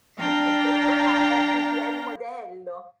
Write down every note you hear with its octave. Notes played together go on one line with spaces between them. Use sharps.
D4 F5 G5 A#5